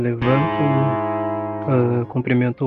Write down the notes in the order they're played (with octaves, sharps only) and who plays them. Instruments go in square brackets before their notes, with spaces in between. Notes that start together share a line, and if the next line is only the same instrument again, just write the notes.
[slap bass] G#2 [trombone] E4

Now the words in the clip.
levanto, uh, cumprimento